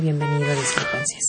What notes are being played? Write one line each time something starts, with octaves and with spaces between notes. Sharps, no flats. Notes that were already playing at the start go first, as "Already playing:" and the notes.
A#4
B4
A#4
B4
D5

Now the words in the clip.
bienvenido a Discrepancias.